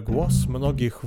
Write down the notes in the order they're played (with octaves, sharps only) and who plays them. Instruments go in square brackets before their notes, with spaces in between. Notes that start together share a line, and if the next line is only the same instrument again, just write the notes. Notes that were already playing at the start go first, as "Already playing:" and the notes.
[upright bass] D3 G#3
C3 F#3
D#2
F2
C#3 A3